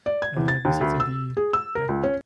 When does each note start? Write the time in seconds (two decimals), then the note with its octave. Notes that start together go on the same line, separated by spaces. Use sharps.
0.06 D5
0.22 G#6
0.37 E2
0.48 A6
0.65 D#2
0.81 D2
1.00 E6
1.37 G#4
1.53 E6
1.75 A#4
1.89 C#2
2.03 C#4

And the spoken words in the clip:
äh, wie es jetzt irgendwie, ja,